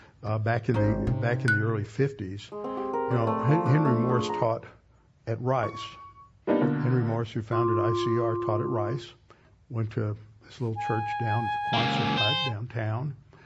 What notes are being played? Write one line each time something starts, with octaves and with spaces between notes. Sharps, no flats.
G#1 C#4 D#4 C5
C3
F#6
G#3
C4
G4
A#4
D5
A3
F3
D4
A3
G#4
A#5
C#6
G3 A#3 B3 D4 D#4
B2 D3 A#3
F4 C6 D6
G#5
C#2 A#3
C5